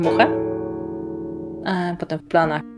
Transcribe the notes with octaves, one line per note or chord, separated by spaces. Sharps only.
E2 A2 F#3 A4 G5 A5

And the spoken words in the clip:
muchę. E, potem w planach